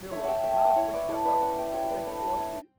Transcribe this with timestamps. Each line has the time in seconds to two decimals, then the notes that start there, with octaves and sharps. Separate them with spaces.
0.11 A3 C#5 E5
0.24 E5 F#5 G5
0.43 A3 E5 G5
0.65 F#5
0.76 E4 C#5 E5
0.93 B4 D5
1.08 E4 A4 C#5
1.25 B4 D5
1.41 C#4 D5 F#5
1.58 E5 G5
1.74 C#4 C#5 E5
1.90 B4 D5
2.07 D4 A4 C#5
2.39 A3 C#5 E5